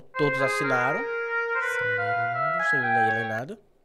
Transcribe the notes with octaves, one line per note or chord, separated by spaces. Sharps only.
C5
G#4
A#4
C5
B4
F5
E5
G#5
G5
C#5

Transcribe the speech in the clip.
Todos assinaram, Sem ler nem nada. sem ler nada.